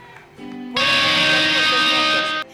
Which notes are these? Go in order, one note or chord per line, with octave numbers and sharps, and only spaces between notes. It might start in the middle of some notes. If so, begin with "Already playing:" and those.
D#4 C#5